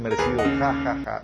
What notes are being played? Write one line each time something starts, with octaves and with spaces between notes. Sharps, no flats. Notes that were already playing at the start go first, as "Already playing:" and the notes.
A#4
D#2 G#4 B4
D#5 F#5
C#3